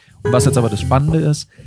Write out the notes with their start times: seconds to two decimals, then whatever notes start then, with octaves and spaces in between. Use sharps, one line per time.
0.25 G#2 G#4 B5 F#6 G#6
0.41 F#2 D3
0.57 G5
0.79 F2 C3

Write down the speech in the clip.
Was jetzt aber das Spannende ist,